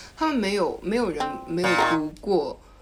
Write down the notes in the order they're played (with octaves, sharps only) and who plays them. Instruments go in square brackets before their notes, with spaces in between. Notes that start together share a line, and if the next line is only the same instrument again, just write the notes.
[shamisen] C4
[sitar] A#2
[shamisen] D#3 F#3 A#4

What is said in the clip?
他们没有没有人没有读过，